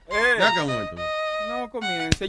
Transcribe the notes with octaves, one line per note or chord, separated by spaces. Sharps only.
C6
A#5
D#5
D#5
F#5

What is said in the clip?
Eh. Ya acá un momento. No comience.